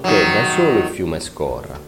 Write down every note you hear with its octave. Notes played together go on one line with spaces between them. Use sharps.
D#3 F#3